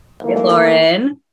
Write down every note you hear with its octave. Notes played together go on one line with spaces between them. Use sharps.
D#3 E3 A3 A#3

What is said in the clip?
Hey, Lauren.